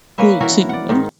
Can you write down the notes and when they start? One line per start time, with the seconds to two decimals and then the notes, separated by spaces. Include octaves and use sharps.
0.18 A#3 C#4 B4 E5
0.40 E3 E4 F#4 A#4
0.69 D5 F#5
0.89 G#2 D#3 D#4